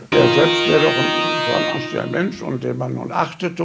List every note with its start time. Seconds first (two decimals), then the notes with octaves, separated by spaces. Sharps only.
0.13 D#4 F4 A#4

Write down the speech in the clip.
Er selbst wäre doch ein, so ein anständiger Mensch und den man nun achtete.